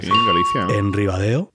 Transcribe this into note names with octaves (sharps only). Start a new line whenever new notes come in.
C#6 F7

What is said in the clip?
Sí, en Galicia. ¿no? En Ribadeo.